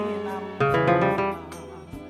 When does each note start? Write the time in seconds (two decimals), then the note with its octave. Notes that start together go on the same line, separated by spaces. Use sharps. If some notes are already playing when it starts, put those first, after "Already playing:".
Already playing: G#3
0.60 C#3
0.74 E3
0.87 F3
1.01 G3
1.18 G3